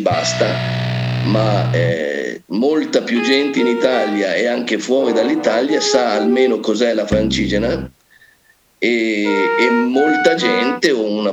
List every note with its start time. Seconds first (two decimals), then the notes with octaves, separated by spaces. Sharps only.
0.11 B1 E5
3.15 G#4
3.56 A#4
3.91 G4
4.97 B2 G3 D4 F#4 A4 A#4
5.34 A#2 D3 B3
5.69 G#4
6.13 G4
7.12 C2
9.26 A#4
9.96 F#5
10.41 B3